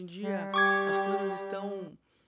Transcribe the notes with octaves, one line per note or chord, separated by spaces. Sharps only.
G3
G4 C#6 D6 G#6